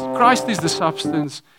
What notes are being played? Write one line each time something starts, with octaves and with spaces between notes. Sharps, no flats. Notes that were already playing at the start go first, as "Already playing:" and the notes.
Already playing: C3 C4
D3
G4
D3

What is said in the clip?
Christ is the substance.